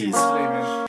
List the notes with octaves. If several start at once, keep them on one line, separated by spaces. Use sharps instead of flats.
A#3 C#4